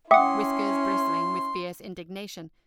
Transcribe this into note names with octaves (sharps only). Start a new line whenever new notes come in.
C#4 E4 E5 F#5 G5 C6 D6 D#6